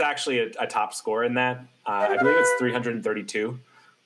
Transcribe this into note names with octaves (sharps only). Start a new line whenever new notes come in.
D#5
G4
F5
B4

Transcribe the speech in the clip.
actually a, a top score in that. Uh, I believe it's 332.